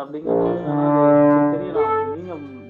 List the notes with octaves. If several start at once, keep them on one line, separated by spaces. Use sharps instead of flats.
A#1
D3
A4